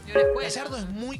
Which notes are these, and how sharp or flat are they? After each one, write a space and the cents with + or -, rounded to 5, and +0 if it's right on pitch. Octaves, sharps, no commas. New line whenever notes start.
G#4 +0 C#5 +0